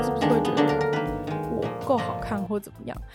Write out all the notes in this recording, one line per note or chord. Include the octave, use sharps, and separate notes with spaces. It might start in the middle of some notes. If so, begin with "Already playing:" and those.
Already playing: D3 F3 A#3 B3
D#3 G#3 D4
B3
D3 F#3 A#3 D4
A#4
A#4
D#3 A#3 B4
D#3 G#3
A#2 F3 A#3
A#2 F3 A#3 D#5